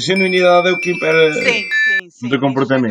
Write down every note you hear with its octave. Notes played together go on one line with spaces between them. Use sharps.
D7
D7
E7
D7
C7
A6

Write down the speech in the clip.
Genuinidade é o que impera sim, sim, sim, do comportamento.